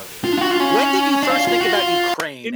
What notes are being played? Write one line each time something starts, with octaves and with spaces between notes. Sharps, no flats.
F4
D4
F4
F#4
F4
C#4
D4
F4
F4
F#4
F4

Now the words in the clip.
When did you first think about Ukraine?